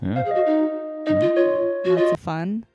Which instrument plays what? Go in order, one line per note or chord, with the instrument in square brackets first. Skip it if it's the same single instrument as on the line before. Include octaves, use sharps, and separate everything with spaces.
[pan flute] C5 [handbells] F5
[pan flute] G#4
[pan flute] F#4 [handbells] D#5
[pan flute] D#4
[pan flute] D#4 [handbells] D#5
[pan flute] F4
[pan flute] F4 [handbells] C#5
[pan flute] F#4
[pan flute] F4 [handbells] D#5